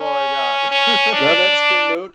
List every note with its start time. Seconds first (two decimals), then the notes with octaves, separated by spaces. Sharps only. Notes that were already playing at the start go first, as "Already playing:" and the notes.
Already playing: C#4
0.72 C#4
1.13 D4